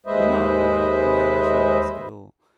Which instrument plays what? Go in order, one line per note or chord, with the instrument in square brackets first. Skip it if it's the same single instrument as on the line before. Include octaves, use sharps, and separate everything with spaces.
[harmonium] D#2 G#3 B4 C5 D#5 E5